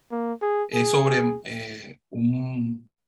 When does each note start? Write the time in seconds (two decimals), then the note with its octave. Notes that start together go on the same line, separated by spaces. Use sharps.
0.11 A#3
0.42 G#4
0.73 G#4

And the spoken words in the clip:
Es sobre eh, un,